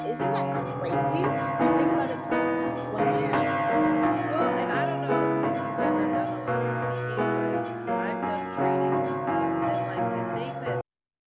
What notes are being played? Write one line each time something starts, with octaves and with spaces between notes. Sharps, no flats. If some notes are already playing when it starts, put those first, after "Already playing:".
Already playing: D#2
C#3 F#3
E1
D#2 C#3
G#1
F#2 E3 B3 D#4
G#1
G#2 E3 B3 D#4
E1
D#2 C#3 G#3
G#1
G#2 D#3 F#3 A#3
A#1
A#2 F#3 B3
C#3
G#3 B3 E4
G#1
G#2 F#3 B3
B1
B2 A#3
B2
G#3 B3 E4
A#2
F#3 A#3
F#2
C#3 F#3 C#4 F#4
G#1
F#2 E3
B1
A#2 F#3 A#3
C#2
B2